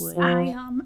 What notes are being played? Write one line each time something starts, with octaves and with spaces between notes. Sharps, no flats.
F3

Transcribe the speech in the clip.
Would. I um